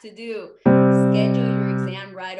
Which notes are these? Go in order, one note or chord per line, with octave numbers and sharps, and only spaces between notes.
C3 G3 C4